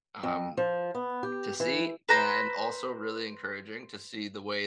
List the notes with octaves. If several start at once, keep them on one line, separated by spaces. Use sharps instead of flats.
F2
F3
B3
G4
E3
B4 C5 A#5 B5